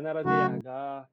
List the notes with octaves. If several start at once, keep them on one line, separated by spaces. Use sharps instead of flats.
C#3 F#3 A3 F#4